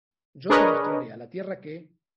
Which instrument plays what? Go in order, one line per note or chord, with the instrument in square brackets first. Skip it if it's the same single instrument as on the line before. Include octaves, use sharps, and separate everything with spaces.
[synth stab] D4 G#4 A#4 B4 C#5 D#5